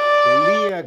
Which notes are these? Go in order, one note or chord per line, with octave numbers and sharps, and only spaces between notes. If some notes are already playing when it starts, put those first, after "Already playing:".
Already playing: D5